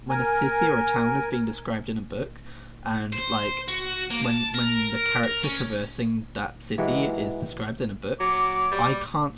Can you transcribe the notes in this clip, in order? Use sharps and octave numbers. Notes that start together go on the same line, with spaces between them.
A#4 G#5
C5
F#4
A#3
A5
A#4
A#4
C#4
E3 G#3 D#4 E4 F#4 G4
F#3 D6
G3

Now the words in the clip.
when a city or a town is being described in a book, and like when when the character traversing that city is described in a book, I can't